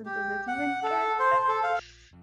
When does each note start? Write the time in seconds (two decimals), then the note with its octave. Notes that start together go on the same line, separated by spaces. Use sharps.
0.06 G4
0.48 F#5
0.83 A4
1.19 C5
1.48 A4
1.63 F5